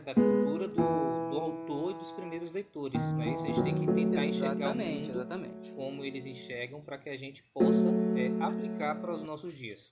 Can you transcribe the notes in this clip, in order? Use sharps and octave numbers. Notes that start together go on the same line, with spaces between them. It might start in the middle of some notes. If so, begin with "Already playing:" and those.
G#3 B3
E3
D#3
E3
E3
D#3 F#3
F#3 A3
F#3 A3